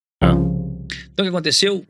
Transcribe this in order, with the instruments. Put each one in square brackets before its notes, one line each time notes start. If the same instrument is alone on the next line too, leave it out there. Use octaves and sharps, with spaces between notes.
[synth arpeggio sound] C2 C#3 F3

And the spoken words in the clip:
É. Então, o que aconteceu?